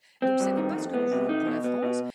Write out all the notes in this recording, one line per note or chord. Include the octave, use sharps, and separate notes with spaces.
C4
G2
D#3
F2
B3
C3
D#4
B2
B3
B2